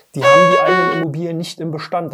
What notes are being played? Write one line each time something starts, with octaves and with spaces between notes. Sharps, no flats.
C#5
F#4